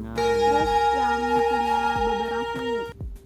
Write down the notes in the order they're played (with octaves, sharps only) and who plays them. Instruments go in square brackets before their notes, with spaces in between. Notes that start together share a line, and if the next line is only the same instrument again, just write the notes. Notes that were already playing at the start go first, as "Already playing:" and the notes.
[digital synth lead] A#4 [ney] G#5
[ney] G#5